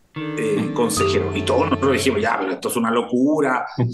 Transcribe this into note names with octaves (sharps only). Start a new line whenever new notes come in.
D3 D#3
F#2 A3 G4 D#6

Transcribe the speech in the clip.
eh, consejero. Y todos nosotros dijimos, ya, pero esto es una locura,